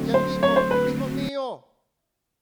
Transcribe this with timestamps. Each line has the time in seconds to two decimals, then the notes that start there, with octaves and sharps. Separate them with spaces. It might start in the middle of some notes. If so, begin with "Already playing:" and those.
Already playing: D3 F#3 A3 C4
0.14 C5
0.43 C#5
0.56 C5
0.71 B4